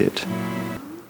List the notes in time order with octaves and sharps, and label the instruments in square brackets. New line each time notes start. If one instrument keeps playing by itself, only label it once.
[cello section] A#2 F#3 E4